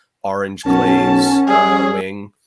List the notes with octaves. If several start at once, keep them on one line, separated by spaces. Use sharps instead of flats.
B1 C#4 A#4 F#5 A5
G3 G#4 D5 G#5 E6